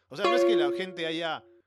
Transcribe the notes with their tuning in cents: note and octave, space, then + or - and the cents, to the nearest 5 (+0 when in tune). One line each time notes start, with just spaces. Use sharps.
F4 -5 C#5 +0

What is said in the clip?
o sea, no es que la gente haya